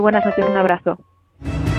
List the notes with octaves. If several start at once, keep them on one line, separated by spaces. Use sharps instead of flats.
F5
E5
D5
G3 C5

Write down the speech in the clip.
Buenas noches. Un abrazo.